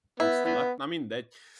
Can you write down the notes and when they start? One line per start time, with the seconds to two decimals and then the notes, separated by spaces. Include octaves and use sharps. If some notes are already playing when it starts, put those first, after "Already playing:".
0.20 B3 E4
0.45 E3 B3